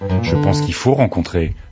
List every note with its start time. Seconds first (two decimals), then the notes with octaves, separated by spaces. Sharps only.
0.01 G2
0.09 F#2
0.18 A#2
0.26 E2
0.35 D3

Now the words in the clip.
Je pense qu'il faut rencontrer